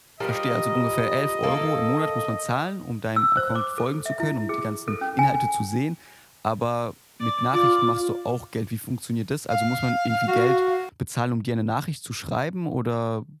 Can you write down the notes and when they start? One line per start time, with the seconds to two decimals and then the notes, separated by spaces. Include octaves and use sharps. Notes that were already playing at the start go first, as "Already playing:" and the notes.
0.20 F3 G3 A#4 D#5
1.43 A#3 A4
3.16 E6
3.37 C5
3.55 D6
3.78 A4
4.06 E5
4.20 E4
4.49 G#4
4.88 A4
5.01 C#4
5.19 G#5
7.20 D5
7.53 F4 D5
9.49 F5
10.28 F#4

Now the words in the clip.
Verstehe, also ungefähr 11 Euro im Monat muss man zahlen, um deinem Account folgen zu können, um die ganzen Inhalte zu sehen. Aber mit Nachrichten machst du auch Geld. Wie funktioniert das? Also muss man irgendwie Geld bezahlen, um dir eine Nachricht zu schreiben oder